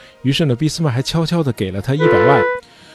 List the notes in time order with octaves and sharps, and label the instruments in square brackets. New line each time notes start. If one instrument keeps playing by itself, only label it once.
[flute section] F4 A4 [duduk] B4